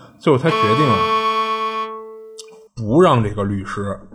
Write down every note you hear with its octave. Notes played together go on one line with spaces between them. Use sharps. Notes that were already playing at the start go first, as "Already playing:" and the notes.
A3 C#6